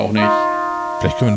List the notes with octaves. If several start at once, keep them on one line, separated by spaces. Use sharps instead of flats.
D#4 F4